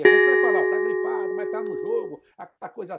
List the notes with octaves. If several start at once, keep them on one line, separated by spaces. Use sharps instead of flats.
F#4 G#4 A#6